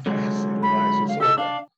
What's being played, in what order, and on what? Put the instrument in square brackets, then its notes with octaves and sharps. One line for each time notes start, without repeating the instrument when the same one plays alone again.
[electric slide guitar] D3 F#3 G#3
[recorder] B5
F5
[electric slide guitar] G4 A4 D#5 [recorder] E6
[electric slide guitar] D4 [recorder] F5